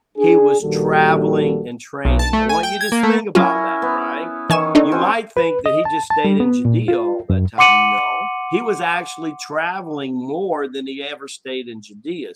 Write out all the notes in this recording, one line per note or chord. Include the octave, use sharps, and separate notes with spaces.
D4 G#4
A#1 D#3 G3 A#3 F#4 A4
B1
A5
A3
G#5
G5
G#6
A#3
A3
F#3 C#4 E4 F4 A#4
B3
D#3 E3 C#5 G#5 E7
D4 D#4 A4
C4 C#4 F#4
B4
D#5
A5
A5
G3
B3
A#2
F4
F#2
F#5 C6 D6 C#7 D#7 F#7